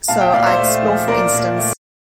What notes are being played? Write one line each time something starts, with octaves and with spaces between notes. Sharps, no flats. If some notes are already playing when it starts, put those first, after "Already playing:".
A#2 F5 A5
E5 G5
A#2 D5 F5
C5 E5
A3
F3
A#2 A#4 D5
A#2
A3